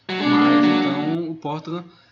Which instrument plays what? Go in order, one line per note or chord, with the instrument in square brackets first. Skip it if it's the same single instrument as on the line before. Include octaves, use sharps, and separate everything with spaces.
[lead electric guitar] F#3
[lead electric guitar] G#3 [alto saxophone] D4
[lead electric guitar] A#3
F#3